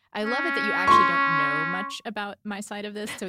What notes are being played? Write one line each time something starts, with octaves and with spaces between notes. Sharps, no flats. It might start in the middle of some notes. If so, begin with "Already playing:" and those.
C#4
C6 C#6